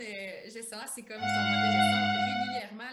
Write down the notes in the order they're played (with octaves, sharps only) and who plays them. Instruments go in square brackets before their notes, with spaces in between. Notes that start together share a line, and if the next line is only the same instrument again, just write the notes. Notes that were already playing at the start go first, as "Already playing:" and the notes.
[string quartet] G#2 F5 [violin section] F#5